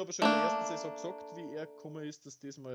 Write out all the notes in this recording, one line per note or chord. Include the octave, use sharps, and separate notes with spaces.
A3 A#3 D4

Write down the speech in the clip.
aber schon in der ersten Saison gesagt, wie er gekommen ist, dass diesmal